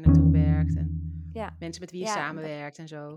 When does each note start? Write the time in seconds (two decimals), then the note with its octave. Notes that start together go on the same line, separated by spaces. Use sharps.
0.06 E2 D#3 C#4